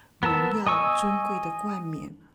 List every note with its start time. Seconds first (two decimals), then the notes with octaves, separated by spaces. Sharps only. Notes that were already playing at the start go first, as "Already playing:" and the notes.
0.23 B3 A#4 A5 E6
0.67 D#5 G#5 C#6 E6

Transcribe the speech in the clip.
荣耀尊贵的冠冕